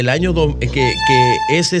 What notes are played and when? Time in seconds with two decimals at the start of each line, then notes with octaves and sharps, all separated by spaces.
0.17 B1
0.83 A5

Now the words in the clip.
el año que, que ese